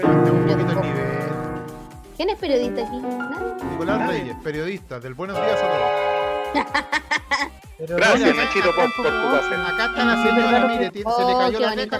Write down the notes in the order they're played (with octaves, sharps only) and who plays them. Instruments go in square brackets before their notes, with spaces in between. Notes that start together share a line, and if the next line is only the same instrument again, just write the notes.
[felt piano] B2 D3 D#3 F3
[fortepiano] D4
G3
G#5
B3
F6
F#4
F2
E4
E2
A5
[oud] D3 C#5 E5 [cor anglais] G#4 [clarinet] C5 [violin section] F#5 G#5 B5
[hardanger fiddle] E5 D6
[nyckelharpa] F#4 G5 [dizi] F6
[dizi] F6
[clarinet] A#3 [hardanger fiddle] G#4 [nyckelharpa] F5